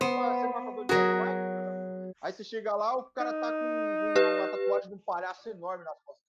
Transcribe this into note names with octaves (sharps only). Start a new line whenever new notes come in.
B3 C5
F#3 F#4 G#4 A#4
D#4
G4 B4